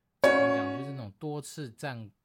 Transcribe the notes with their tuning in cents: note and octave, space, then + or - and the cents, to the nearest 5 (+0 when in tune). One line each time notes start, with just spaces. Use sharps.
C#4 +0 F#4 -20 C#5 +20